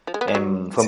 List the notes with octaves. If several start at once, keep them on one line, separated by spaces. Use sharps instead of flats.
F3
G#3
B3
G#3
F#3